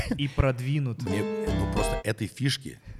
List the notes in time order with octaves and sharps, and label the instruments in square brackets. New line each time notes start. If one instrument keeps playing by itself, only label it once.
[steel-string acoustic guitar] G#3 A3 A4
[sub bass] C2 [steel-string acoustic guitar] G2 E3 D4
[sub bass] E1 [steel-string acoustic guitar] A#3 G4 E5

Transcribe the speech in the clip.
и продвинут. Мне, э, ну просто этой фишки,